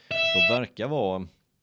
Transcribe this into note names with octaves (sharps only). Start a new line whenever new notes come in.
E5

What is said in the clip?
de verkar vara